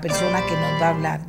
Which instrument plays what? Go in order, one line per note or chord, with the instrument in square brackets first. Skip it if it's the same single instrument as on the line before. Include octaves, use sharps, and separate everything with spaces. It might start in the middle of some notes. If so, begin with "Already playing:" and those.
[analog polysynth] A#1 G3 C5 [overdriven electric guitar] D5 [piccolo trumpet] B5